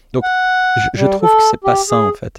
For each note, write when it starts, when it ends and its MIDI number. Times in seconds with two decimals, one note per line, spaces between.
0.23 0.87 78
0.96 1.15 55
1.22 1.50 69
1.64 1.81 67
1.90 2.10 68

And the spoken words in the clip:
Donc, je, trouve que c'est pas sain en fait.